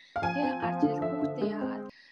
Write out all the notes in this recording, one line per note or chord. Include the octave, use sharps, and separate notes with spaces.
F5
F3 G#5
C4
F3
D3
F3 E5
D3
G#3
C4